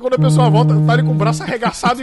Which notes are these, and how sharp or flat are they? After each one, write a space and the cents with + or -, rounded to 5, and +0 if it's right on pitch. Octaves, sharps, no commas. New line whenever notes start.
D#3 -30
D#3 -15